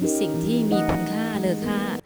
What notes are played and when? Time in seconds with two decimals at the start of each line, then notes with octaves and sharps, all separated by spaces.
0.01 C#4 D#4 G4 A#4
0.34 E3
0.70 A3 D#4 D#5 F#5
1.35 G#3
1.62 A3 B3 A#4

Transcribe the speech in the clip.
สิ่งที่มีคุณค่าเลอค่า